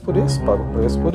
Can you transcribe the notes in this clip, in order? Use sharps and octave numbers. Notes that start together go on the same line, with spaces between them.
C#2 C#3
C2 C3
C#2 C#3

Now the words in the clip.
por isso, pago preço por